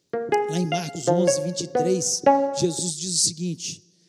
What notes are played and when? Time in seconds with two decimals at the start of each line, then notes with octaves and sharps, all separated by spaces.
0.13 A#3
0.32 G#4
0.72 F5
1.07 F3
1.27 C#5
1.75 B3
2.26 C#4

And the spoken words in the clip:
Lá em Marcos 11, 23, Jesus diz o seguinte: